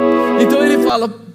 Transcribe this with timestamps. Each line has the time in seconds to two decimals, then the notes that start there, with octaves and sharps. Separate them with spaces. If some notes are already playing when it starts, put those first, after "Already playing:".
Already playing: B3 E4 G#4 C#5
0.57 B3 E4 G4